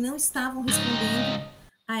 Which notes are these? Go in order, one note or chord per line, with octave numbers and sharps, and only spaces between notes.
C#2 D#4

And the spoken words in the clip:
não estavam respondendo a